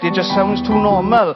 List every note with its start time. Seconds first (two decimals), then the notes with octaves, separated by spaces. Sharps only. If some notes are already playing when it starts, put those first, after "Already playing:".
Already playing: B3 A5 C#6
0.10 G3
0.30 E2 G5 B5
0.51 E2
0.70 D2 G5 B5
0.91 F#3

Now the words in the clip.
It just sounds too normal.